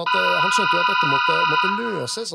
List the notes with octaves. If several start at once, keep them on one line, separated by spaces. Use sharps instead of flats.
B5 D#6 F6 F#6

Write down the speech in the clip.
at eh, Han skjønte jo at dette måtte, måtte løses.